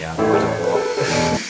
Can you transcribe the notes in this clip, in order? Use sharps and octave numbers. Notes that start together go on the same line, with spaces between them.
A1 A2 A3 E4
A4
C#5
B4
A4
B4
A4
E1 E2 B2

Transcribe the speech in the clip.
Ja, du alter Bob.